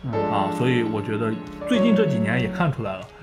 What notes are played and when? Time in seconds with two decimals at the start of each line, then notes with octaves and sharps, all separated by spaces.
0.13 F3 G#3 D4 A4
1.61 D5
1.73 A2 F#3 C#4 C#5